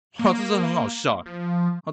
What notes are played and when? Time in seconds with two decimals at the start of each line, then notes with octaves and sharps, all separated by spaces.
0.19 A#3
1.26 F3